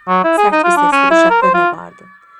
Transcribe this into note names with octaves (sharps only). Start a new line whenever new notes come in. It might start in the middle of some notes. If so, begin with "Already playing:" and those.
F#3
E4
G#4
D#4
F4
D4
C#4
E4
A#4
C5
F4